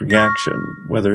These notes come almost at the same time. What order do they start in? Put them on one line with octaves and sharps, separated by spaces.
A#6 F6 C#6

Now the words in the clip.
reaction, whether